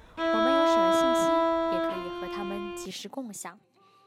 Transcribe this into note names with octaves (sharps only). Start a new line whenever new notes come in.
E4
F4